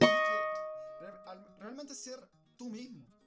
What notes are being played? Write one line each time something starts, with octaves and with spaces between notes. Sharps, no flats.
D#5 C#6